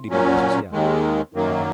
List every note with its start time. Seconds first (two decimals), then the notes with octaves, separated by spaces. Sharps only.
0.10 A#2 F#3 C#4
0.72 D#2 D#3 G#3
1.34 F#2 D#3 F#3 A#3